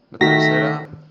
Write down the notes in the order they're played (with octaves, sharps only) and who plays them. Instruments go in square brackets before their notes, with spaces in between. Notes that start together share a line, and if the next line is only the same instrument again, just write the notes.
[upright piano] D#3 [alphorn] A3 [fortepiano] F#4 [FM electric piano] A#6 B6